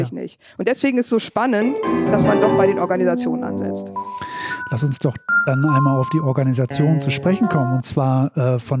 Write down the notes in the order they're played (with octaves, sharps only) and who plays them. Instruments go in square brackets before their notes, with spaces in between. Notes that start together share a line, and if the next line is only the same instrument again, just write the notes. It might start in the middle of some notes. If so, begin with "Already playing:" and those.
[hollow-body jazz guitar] A4
F2 B3 E4 G4 C6
D#2 C3 F#3 G4
C#4 D#4 G4 A4 B4 D5
D#2 A#2 B3 G4 A5 B5
[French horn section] B3
G2
[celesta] B5
F#6
F6
C6
[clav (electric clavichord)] C#3
F#4
F4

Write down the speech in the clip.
mich nicht. Und deswegen ist es so spannend, dass man doch bei den Organisationen ansetzt. Lass uns doch dann einmal auf die Organisation zu sprechen kommen und zwar äh, von